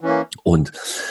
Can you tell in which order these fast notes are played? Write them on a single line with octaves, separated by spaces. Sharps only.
E3 C#4 A#3